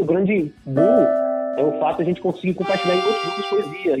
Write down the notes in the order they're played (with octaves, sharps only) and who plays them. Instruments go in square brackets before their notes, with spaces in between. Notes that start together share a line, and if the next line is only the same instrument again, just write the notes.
[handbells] C4 D5 E5
[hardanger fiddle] G4 F5